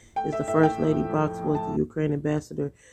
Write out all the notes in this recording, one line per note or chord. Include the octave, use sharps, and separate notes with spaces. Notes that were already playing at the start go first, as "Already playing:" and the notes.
A3 G5
A3 E5
A2 E5
A3 G5
F3
A2
F2
A3
F2
A3 A5